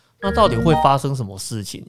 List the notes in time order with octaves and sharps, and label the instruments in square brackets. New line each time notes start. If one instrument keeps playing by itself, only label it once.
[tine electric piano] D2 G#6 [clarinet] A#4
[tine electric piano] A#1 A#3 [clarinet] A#4
[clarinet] D#5 [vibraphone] G5 A#5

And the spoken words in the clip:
那到底会发生什么事情？